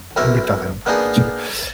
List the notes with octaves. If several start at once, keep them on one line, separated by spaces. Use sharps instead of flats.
B1 F#2 E4 A#4 E5
A#3 B3 D4 D#4 G#4 A#4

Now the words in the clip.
ambientata in un carcere.